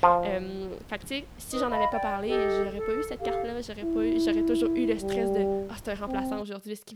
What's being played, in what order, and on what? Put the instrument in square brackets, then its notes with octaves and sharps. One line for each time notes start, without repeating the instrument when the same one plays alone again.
[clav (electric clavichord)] F3
[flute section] D#4 B4 D#5 D#6
D#5 F5 A5 B5
D5 G5
G4 A4 D#5
A4
G4 A4 F5
[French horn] E4
G3
C4